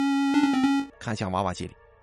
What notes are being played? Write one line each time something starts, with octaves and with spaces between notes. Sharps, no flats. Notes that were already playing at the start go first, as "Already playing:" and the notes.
Already playing: C#4
D4
C#4
C4
C#4